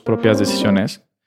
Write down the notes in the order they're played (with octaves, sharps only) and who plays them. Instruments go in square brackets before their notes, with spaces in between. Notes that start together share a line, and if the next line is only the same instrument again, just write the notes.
[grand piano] A#3
[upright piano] C4
C#4
[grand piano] G3
[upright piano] D4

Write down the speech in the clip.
propias decisiones